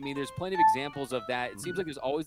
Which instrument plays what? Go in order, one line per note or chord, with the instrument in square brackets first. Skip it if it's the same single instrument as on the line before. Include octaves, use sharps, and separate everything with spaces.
[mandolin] A#5
C5
A5
D5
F#4
E5
F4
F#6